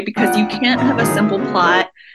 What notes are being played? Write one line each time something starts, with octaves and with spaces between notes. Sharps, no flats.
F2 D4 F#5 G5 F#6
A1 F#2 B2 E5 A#5
A2 D#3 F#3 C#4 G#4
E5
C#3 G#3 B3 C#4 F#4
F3 D4 F#4 A#4 D#5